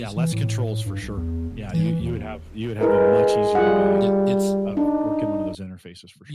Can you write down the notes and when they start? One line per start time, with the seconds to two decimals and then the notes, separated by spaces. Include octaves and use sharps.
0.16 E3
0.32 A2
0.86 G2
1.02 B1
1.17 E2
1.51 E1
1.73 E3
2.00 D#2
2.81 G#3 E4 A#4 B4
3.55 G3 F4 G#4 F#5
4.77 D4 D#4